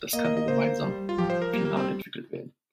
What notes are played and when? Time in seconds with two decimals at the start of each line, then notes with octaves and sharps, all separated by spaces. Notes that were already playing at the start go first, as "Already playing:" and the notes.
0.13 A#3 D#5
0.25 D#5
0.37 D#5
0.48 A#3 C5
0.83 G3
1.09 F4
1.18 F3 G4
1.30 C5
1.42 A#4
1.53 G3 A#3
1.65 A#3
1.77 C4